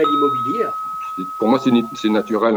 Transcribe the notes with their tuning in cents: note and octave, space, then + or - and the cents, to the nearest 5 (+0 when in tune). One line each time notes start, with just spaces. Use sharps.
D#6 +45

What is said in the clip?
à l'immobilier? Pour moi, c'est naturel.